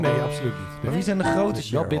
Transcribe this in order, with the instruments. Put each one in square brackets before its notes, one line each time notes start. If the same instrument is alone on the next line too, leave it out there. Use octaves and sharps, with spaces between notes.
[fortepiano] D3 [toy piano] B5
[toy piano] C#4 E4 E5